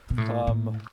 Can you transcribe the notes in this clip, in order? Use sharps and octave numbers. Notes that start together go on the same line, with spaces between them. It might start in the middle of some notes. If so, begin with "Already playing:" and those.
B2
A2
A2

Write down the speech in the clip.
ähm,